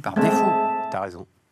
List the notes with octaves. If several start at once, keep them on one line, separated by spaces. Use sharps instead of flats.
G#3 A3 C4 E5 A5